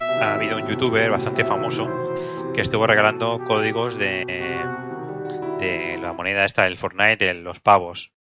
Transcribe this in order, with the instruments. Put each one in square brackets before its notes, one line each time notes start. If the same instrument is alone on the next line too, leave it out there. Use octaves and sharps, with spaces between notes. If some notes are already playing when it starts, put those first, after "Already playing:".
Already playing: [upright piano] B2 [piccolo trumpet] E5
[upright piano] C3
D#3
C3
A2
C3
B2
C3
B2
A2
B2
[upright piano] C3 [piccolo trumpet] E5
[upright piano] D#3
C3
E3
[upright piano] F#3 [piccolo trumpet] C5
[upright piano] E3
C3
[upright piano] B2 [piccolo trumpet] A4
[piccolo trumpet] G4
[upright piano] B2
[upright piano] C3 [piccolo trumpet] F#4
[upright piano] B2
C3
D#3
G3
F#4
E4
E4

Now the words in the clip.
ha habido un youtuber bastante famoso que estuvo regalando códigos de, de la moneda esta del Fortnite, de los pavos.